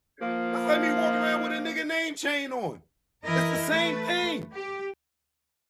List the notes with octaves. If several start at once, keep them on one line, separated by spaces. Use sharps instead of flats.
F3 A#3
E3 E4 A#4 D#5
A3 B4
G4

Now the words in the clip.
That's like me walking around with a nigga name chain on. It's the same thing.